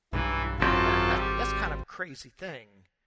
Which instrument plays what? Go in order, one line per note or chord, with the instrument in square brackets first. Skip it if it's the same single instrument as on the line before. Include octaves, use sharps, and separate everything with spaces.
[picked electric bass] B1 G2 [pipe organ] E3
[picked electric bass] G#1 D#3 C4 [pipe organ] F#2 F4 A4
[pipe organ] G3